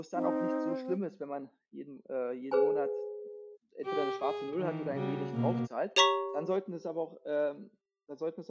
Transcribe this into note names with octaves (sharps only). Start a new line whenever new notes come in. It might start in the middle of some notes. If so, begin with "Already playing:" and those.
C4 D#4
G#4 B4 C5 G#5
G4
G#4
D#3 E3
C#3 G3 F#4
B2 A#3
G4 C#5 A#5 C#6 B6